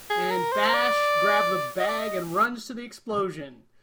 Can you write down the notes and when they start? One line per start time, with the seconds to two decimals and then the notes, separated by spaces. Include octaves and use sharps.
0.10 G#4
0.31 A#4
0.52 C5
0.74 D5
1.80 D#5
1.89 D5
1.99 D#5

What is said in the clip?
and Bash grabs a bag and runs to the explosion,